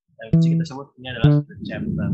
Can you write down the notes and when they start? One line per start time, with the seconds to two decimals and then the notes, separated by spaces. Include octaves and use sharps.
0.33 E3
1.24 D3